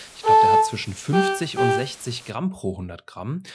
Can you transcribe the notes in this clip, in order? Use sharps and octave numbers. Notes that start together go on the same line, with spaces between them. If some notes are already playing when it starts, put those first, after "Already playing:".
A4
G4
G4